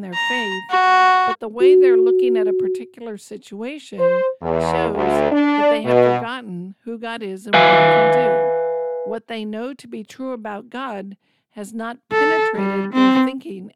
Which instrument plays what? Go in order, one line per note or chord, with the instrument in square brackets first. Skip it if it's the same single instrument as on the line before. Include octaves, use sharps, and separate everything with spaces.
[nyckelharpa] A#5
F#4
[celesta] F#4
[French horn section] C5
E2
D2
D4
B2
[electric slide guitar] B4 E5 F5 G#5
[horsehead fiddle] A4
G3
C4